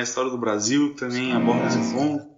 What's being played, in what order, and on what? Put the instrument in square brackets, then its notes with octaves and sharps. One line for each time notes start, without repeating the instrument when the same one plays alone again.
[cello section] E3 F3 G3 A#3 C4 D#4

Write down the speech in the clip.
A História do Brasil, também História aborda esse ponto.